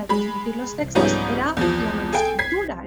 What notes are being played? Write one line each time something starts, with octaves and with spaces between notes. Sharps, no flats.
G#3 B5
G#2 F3 G3 B3 C#4 D#4
E2 F3
G#4 A4 G5
G#6 B6 C7